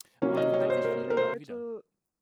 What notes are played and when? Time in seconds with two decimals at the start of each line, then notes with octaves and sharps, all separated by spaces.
0.22 C3 F#3 A#3 C#4 C#5
0.37 D#5
0.54 C#5
0.70 C5
0.85 A#4
1.10 A#4
1.17 C5